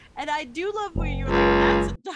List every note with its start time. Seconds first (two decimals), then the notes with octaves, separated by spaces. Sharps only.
0.96 F#1
1.28 C#2